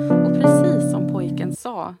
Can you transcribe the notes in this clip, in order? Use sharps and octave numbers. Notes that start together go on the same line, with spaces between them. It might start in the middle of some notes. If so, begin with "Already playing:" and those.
Already playing: C#3 D4 D5
F3 B3 D4
C#3 D4 D5